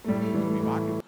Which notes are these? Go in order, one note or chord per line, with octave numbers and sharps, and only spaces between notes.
A3
A2 G3
A3
E3 G3
A3
A2